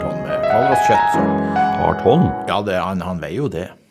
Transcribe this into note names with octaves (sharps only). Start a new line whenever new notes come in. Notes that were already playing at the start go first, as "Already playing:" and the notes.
Already playing: E2 C#3 F#3 G#4 D#5
D#5
E5
F#5
F#5
G#5
G#5
A#5
G#5
F#2 E3 G#3
F#5